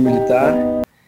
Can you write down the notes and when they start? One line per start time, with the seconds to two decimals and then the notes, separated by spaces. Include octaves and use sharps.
0.05 D#4 G4
0.41 B3 D#4